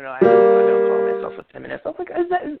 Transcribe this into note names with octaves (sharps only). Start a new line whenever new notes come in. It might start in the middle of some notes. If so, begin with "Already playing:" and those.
G3 A#3